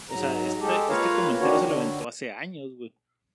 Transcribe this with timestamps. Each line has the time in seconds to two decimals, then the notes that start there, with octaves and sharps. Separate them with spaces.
0.11 G#2 F#3 A#5
0.60 G#3 G4 A4
0.90 A#3 F4 B4 C#5 F5 A#5
1.40 D3 D#3 C#4 D4 F#4 C#5
1.64 D3